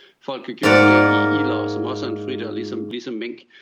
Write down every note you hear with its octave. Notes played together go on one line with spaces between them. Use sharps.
G#2 A#3 A#4 D5 F#5